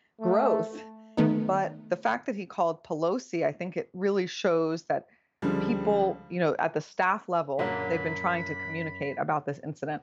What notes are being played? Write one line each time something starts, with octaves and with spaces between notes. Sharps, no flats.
A3
D#3 A3 B3 D#4
C#2 D3 F3 G3
F#2 A#2 D3 A#3 B5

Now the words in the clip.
growth. But the fact that he called Pelosi, I think it really shows that people, you know, at the staff level, they've been trying to communicate about this incident,